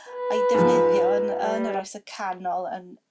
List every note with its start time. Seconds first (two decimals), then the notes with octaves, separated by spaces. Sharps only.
0.11 B4
0.54 G#2 F3
1.40 G3